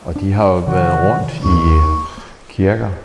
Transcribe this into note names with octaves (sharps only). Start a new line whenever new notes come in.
D4
C3 D#3 E3 F#4
D#2 C#6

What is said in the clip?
Og de har jo været rundt i kirker